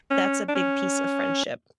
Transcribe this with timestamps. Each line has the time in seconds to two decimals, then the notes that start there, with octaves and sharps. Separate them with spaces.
0.10 C#4
0.48 D4
0.55 C#4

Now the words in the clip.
That's a big piece of friendship.